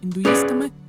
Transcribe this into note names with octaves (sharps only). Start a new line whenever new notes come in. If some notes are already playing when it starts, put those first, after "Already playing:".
C#4 G#4 B4 D5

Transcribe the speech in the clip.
індуїстами,